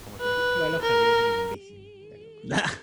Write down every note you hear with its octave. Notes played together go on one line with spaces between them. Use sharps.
B4
A#4